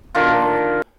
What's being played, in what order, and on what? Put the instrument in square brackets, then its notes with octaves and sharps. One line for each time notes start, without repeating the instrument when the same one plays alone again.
[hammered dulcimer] D3 D#3 F4